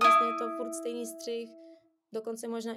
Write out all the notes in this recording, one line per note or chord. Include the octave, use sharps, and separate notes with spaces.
E4 D#6